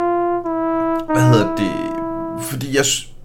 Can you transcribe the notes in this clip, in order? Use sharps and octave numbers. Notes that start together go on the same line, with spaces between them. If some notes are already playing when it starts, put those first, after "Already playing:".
Already playing: F4
E4
D#4
E4